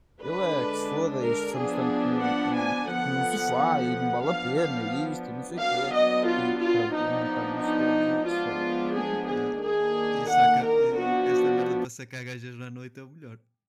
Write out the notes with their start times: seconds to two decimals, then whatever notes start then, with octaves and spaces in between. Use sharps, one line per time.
0.22 D3 G#3 D4 B4
1.23 A#4
1.56 F3 B3 D4 G#4
2.23 F#5
2.57 G#5
2.90 D3 F3 B3 F#5
3.58 F#5
4.24 F3 B3 D4 F5
4.58 F5
5.58 F#3 B3 D4 F5
5.92 D#5
6.25 F4
6.59 F4
6.93 F3 B3 D4 D#4
7.59 D#4
8.27 F3 G#3 B3 D4 F4
8.93 G#4
9.28 G#4
9.61 D#3 A#3 D4 G#4
10.28 F#5
10.62 A#4
10.95 F3 B3 D4 F#4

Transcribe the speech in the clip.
Ele é que se foda, isto somos tanto como, como, como um sofá e não vale a pena, e isto e não sei o quê. E pronto, e matamos todos e que se foda. Yeah. E, saca, e esta merda para sacar gajas na noite é o melhor.